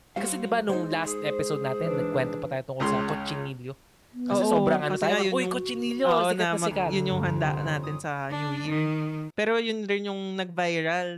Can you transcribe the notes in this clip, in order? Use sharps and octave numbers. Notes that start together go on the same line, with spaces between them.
F#4 C5 F5
G#3 D#4 C5
G#4
E3 D4
C#2 C#3 C6
B3
F#4
D4
D2
D3
G2
F2
C2
C#4
D#6
D4
D#3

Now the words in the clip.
Kasi Mm. di ba nung last episode natin, nagkwento pa tayo tungkol sa cochinillo. Kasi Oo, sobrang ano kasi tayo, uy, yung- cochinillo, Oo, sikat na, mag- sikat. Yun yung handa natin sa New Year. Pero yun rin yung nag-viral.